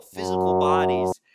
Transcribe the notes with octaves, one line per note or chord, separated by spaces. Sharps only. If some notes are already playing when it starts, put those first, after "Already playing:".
F#2